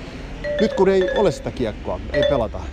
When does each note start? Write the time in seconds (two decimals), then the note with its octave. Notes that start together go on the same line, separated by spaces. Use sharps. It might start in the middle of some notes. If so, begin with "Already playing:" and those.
0.44 D5
0.59 C#5
0.72 C5
1.01 C#5
1.08 C5
1.16 C#5
2.14 D5
2.23 C#5